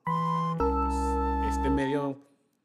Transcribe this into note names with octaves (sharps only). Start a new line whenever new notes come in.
E3 B5 C6
C2 C#4 A#4 A5 E6